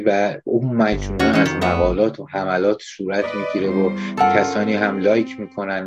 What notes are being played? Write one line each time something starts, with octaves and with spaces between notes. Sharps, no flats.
G1
D#2 C#4 F#4 C#5
E3 G#3 C#4
F2 D#3
A3 B3 E5
A1
B4 D5 D#5
E2 G3 C5
G2 C#4 F4 A4 A#4 F#5
C4